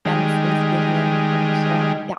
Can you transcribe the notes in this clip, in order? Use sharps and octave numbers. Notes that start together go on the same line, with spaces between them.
D#3 G3 G#3